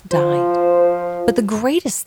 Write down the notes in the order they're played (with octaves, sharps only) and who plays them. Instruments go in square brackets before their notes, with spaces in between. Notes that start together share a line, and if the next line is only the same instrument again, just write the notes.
[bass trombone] F3 [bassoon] C5